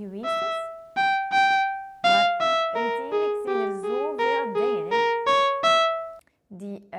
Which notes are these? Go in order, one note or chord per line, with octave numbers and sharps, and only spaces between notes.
E5
G5
G5
F5
E5
A#4
G#4
G4
G#4
A#4
G#4
A#4
C#5
E5